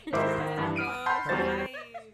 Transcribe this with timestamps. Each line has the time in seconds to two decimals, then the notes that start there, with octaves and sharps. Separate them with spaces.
0.13 G#2 D#3 E4 C5 E5 D6
0.40 D#3
0.57 G2 E3
0.76 F6 D7 D#7
1.06 F#5 A5 B5 C6 F6 G6
1.29 E2 G3 F#4 C5 A6